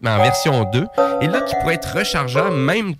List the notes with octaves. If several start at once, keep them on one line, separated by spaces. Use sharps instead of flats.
C#5 D5 F#5 G5 A#5 D#6
C#4 B4 C#5 F5 A5 D#6
D4 C5 D#5 E5 D6
D#5 E5 F#5
B4
G4 A4 C5 C#5 C6